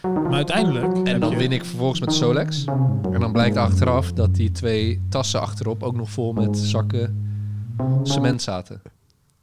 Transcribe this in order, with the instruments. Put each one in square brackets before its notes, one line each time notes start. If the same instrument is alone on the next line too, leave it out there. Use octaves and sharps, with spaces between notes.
[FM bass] F#3
D#3
F3
F#3
F3
F#3
D#3
F3
D#3
F3
D#3
C#3
C#3
C3
G#2
F#2
A#2
G#2
F#2
F2
F#2
F2
F#2
G#2
G#2
A#2
C3
C#3
C#3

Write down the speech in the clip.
Maar uiteindelijk. En dan je- win ik vervolgens met de Solex. En dan blijkt achteraf dat die twee tassen achterop ook nog vol met zakken cement zaten.